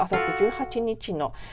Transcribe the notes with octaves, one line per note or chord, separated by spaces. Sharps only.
F4 F#4 A4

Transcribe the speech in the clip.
あさって18日の、